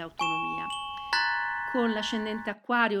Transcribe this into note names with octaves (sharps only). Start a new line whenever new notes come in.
G#5 C#6 E7
F#7 G7
A#5 C6 F#6 G#6 A6 B6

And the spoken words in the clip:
autonomia. Con l'ascendente acquario